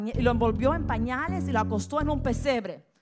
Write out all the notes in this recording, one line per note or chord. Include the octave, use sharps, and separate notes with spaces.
F#1 E2
G1 D2
F#2
E1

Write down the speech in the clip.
lo envolvió en pañales y lo acostó en un pesebre.